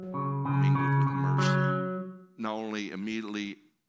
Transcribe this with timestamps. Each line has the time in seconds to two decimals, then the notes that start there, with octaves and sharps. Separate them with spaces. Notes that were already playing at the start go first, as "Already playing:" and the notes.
Already playing: F#3
0.14 C#3
0.45 C#3
0.75 C#3
1.07 C#3
1.38 F#3